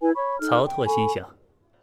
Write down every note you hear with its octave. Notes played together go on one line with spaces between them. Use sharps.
E4 B4 G#5
C#5 B5 C#6
D#4 A4 F6
G5
A4 G#5 B5 C#6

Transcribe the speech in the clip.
曹拓心想，